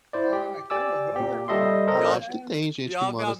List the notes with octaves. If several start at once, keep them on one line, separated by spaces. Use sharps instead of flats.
E4 C5 D5
G4
G4 D5 G#5 D6 E6
A#2 G4
G3 A4 D#5 E5 C6
A4 A#4 C5 D#5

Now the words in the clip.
Ah, que horror, pai. Ah, E mas acho que tem gente e que mora assim.